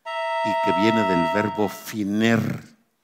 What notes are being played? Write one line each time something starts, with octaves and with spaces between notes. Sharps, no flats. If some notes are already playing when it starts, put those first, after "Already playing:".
E5 A#5